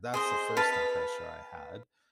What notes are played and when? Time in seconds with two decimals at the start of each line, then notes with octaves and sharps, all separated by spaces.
0.14 G#4 C5 D#5
0.57 B4 F5 A5